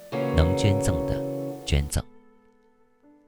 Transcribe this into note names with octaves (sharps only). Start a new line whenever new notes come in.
C#3 E3 A#3 C#4 F#4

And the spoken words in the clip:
能捐赠的捐赠。